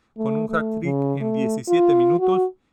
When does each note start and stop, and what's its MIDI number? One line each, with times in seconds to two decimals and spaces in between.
0.18 0.48 57
0.49 0.79 57
0.84 1.15 49
1.20 1.56 57
1.68 2.17 65
2.19 2.45 66